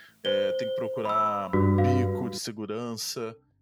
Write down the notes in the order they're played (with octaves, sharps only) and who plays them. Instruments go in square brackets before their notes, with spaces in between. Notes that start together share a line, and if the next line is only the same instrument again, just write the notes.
[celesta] C5 G7
B5 E6
[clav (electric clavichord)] G2 [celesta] F#4
[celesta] F#4 F5